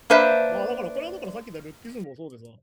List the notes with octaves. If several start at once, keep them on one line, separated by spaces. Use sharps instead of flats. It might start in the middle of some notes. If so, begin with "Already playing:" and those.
A#3 D4 B4 C5 E5